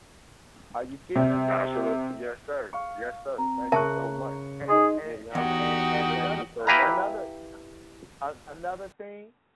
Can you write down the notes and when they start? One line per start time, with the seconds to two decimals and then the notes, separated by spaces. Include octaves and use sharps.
1.16 C3
2.73 F5 C#6
3.38 C4 A#5
3.72 C#3 A#4 E5 A5 C#6 F#6
4.68 D#4 G#4 D#5 C6
5.35 E2 D#4 F#4 G4 F#5
6.67 E4 G4 B4 F5 G#5 A#5